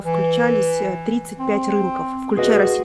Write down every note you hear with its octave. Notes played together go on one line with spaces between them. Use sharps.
E3
C4
F#4 G#4 B4 D#5